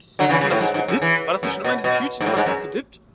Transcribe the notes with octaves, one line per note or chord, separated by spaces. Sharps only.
D3 F#3
C#3 E3
C#3
A2
G#2
G#2
F#2
E3
F#2
B2
B2
G#2
A2
G#2
F#2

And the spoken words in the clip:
Hat man das nicht gedippt? War das nicht schon immer in diesen Tütchen? Man hat das gedippt?